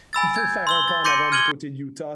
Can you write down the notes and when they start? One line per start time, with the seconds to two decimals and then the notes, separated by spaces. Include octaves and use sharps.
0.13 G#5 B5 E6 A6
0.36 G6 G#6
0.67 C6 E6 G7
0.88 A6
1.04 C6 D6 G6 A#6 C#7 D#7
1.32 F6 G#6 D#7 F#7 G7